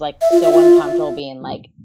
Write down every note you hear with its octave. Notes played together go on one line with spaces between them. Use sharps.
E5
F4
E5
F4